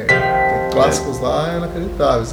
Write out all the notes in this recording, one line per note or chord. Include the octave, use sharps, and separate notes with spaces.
C3 D#3 F3 B6